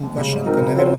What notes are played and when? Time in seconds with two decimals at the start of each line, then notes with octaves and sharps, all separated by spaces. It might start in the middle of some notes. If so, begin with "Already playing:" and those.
0.03 D#2
0.17 C#3 G#3
0.32 G#2
0.46 F#3 C4 D#4 A#4
0.60 C#3
0.75 F3 C4 F#4 C5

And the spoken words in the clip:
Лукашенко, наверное,